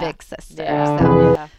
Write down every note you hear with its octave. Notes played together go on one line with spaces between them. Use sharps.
D3
F2 C3 E3 G#4 B4